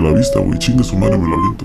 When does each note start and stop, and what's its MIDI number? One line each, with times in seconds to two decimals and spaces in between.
0.07 0.45 73
0.46 1.02 52
1.02 1.22 55
1.02 1.15 73
1.22 1.51 64
1.22 1.47 84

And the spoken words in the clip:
la vista, güey. Chingue su madre, me lo aviento,